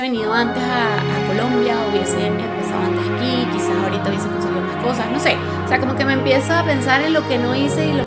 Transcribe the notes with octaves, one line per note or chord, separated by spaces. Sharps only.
F2 C#3 G#3 F#5
G#4
G#2 F3 G#3 F#4
F4
F4
D#4
F#2 D#3 G#3 F4
F4
F#4
G#2 D#3 G#3
A#4
F#2 C#3 F#3